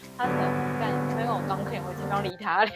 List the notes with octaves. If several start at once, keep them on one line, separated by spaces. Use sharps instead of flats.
G#1 G2 D3 F#3 B3
G#1 G2 D3 F#3 B3
F2 D3 G3 A#3
F2 D3 G3 A#3